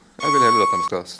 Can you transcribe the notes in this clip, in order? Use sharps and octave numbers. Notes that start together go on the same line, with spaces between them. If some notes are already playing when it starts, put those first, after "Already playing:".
C#6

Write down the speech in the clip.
Jeg vil heller at de skal